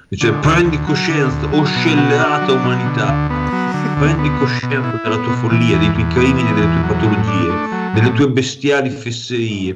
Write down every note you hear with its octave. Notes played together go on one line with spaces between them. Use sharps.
D3
D2
D2
F#3
D3
D2
F#3
B2
F#4
D4
F#3
B2
D3
D2
B3
F#3
D3
D2
B3
B2
B2
E4
B3
B2
E3
E2
E2
B3
E3
E2
F#3
A2
D4
A3
F#3
A2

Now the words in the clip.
Cioè, prendi coscienza o scellerata umanità. Prendi coscienza della tua follia dei tuoi crimini delle tue patologie delle tue bestiali fesserie.